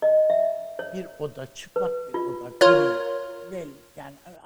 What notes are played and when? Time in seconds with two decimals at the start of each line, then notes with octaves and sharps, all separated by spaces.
0.02 D#5
0.30 E5
0.79 C#5
1.76 B4
2.14 F4
2.61 F4 A#4 C#5